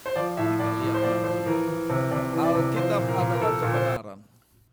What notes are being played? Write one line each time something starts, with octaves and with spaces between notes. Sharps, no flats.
C5
F3 D5
A2 E5
A2 D5
A2
C5
F3 D5
F3 C5
E3 A#4
E3
C3
C3 D5
E3
D5
C3
F3 C5
A#2
A#4
A#2
A#4
A#2 A4
A#2
C5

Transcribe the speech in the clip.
kita lihat nanti. Alkitab adalah kebenaran.